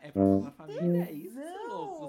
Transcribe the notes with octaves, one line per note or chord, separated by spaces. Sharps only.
G2
F3